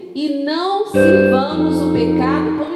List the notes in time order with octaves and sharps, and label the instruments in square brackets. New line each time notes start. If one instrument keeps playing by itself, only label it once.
[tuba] G2 [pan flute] C5
[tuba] F2 [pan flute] D#4